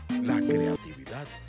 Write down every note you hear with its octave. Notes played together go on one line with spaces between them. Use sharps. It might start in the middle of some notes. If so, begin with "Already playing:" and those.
B3
D4
E3 A4